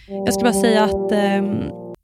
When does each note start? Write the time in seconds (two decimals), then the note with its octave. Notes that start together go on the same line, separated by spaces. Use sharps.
0.10 A#2 F3 G3
0.54 G3
0.98 G3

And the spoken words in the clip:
jag skulle bara säga att ehm,